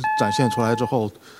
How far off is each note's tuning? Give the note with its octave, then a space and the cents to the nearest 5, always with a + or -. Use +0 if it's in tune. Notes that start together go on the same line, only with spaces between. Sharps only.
A5 -35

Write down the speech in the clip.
展现出来之后，